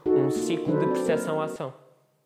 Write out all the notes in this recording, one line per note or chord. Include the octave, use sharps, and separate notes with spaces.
D#4 F#4 A4
A#3 F4
F#3 D4 A4 B4 C5
C4 D5
A#3 A#4